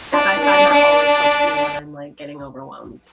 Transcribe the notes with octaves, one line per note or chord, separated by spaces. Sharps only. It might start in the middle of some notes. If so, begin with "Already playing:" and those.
D4
D4
D4